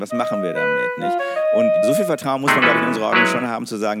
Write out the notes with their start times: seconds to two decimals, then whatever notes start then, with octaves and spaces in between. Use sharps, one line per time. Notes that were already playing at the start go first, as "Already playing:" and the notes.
0.11 D#5
0.56 B4
1.01 F4
1.19 C#5
1.36 D#5
2.48 C3 A3 D4 D#4 G#4
2.62 E3 G#3 C#4 E4 A4 B4
3.12 F#3 G#3 E4 B4 C#5